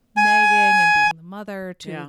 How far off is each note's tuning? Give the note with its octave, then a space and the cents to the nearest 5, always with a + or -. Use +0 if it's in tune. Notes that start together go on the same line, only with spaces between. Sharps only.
G#5 +15